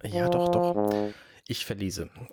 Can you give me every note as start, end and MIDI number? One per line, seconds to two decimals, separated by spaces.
0.13 0.70 53
0.75 1.06 44